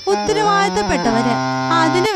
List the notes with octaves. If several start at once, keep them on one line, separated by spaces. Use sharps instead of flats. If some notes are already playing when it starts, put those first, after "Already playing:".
G#3
D#3
F3
F#3
G#3
F#3
F3
C#3
C3